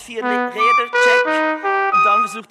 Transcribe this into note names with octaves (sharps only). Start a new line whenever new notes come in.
B3
D6
B4
D#4
G4
D#6